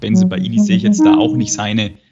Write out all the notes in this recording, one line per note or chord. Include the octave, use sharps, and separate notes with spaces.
F#3
G#3
F#3
G#3
D#4